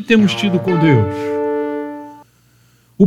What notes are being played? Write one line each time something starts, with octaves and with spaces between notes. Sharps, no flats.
A#2
D4 A4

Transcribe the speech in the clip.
temos tido com Deus? O